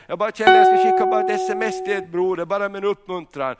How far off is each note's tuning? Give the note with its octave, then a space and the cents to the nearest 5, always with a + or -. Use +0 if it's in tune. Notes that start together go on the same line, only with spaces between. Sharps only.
F#4 +10 F#5 +20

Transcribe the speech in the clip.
Jag bara kände att jag ska skicka bara ett sms till ett broder, bara med en uppmuntran.